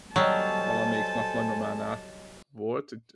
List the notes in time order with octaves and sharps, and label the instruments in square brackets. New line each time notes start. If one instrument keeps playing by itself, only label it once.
[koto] F#3 G3 [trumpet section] A4 C5 G#5 [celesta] C#5 D#5 [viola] A5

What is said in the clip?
valamelyik nap nagymamánál volt,